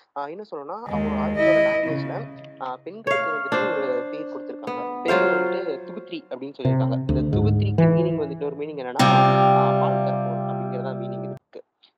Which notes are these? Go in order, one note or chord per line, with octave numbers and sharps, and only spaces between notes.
D#2 G#3
E4 D#5
C#3
C#5 F5
D4 C5
B3
F#3 F4 C5 F5
C3
D2
G#2
E3
C3 G3 F4